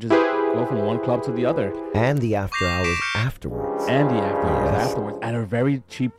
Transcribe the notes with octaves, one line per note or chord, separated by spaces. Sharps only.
E4 G4 G#4 B4 C5
C#6 D6 G6 A#6 C7 F7
C#6 D6 B6 C7 D7 E7
C#6 F6 G6 C#7
G2 C#3 F3 G3 G#3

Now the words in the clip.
just go from one club to the other, And the after hours afterwards. and the after hours Yes. afterwards at a very cheap